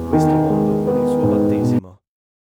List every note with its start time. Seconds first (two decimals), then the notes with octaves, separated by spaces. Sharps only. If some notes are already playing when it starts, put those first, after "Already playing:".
Already playing: E2
0.13 D#3
0.49 G#3
0.87 B3
1.23 G#2
1.60 B2